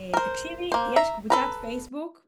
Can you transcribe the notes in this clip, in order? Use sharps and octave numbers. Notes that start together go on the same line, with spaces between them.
A#4 C5
A#3 C5
E5 A#5
A4 B4 A#5